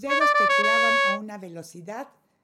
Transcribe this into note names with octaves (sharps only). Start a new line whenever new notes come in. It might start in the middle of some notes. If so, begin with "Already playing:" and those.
C#5
D5
D5
C#5
C#5